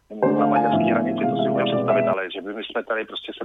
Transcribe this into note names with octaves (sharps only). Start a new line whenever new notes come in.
D3 A3 D4 C5
F5
G#5
A2 F3 B3 D4 E5
C3 E3 G#3 F5
E5
D5
B2 G#3 B3 D5
E5